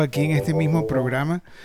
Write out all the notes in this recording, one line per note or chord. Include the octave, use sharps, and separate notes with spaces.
G2
G2
G2
A2
C3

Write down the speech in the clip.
aquí en este mismo programa,